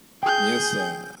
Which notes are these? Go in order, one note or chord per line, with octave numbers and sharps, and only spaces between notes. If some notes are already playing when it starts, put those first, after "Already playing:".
G#4 G5 G6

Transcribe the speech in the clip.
E essa,